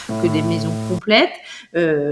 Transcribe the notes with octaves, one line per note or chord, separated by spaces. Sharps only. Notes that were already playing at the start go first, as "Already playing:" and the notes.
A2
A2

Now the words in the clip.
que des maisons complètes,